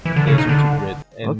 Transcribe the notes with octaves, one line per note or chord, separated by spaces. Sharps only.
E3
D3
C#3
D#4
D3